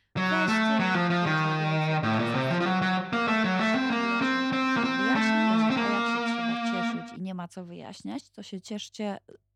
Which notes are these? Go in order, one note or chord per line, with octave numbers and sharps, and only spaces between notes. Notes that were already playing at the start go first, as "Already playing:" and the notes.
F#3
A3
F#3
F3
F3
D#3
A2
A#2
C3
F3
F3
F#3
F#3
A#3
A3
F#3
A3
C4
A#3
C4
C4
A#3
C4
A3
C4
A#3